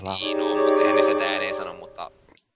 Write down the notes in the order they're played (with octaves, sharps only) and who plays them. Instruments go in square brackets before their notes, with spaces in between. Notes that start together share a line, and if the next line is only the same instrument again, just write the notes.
[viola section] D#4 G4 G#4 C#5 D5